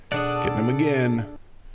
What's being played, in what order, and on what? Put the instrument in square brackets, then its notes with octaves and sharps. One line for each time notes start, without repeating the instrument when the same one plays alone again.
[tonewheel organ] B2 G#4 A5 [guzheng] D4 F#5 [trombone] A4 [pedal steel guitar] D5 D#6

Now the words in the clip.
getting them again,